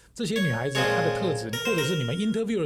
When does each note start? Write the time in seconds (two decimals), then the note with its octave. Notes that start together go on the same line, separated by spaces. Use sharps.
0.36 C#5
0.75 A#2 F3 G#3 C4 C#5
1.53 A#4
1.65 C5
1.78 A#4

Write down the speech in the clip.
这些女孩子她的特质，或者是你们 interview。